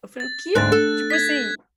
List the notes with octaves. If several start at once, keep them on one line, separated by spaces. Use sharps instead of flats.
A6
D2 G#2 C4 F#6 A6
A4
G#6 B6